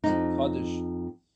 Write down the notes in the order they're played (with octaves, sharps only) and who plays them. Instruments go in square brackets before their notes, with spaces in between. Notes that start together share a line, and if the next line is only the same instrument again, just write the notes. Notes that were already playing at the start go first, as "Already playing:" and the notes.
[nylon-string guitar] F2 G#2 D#4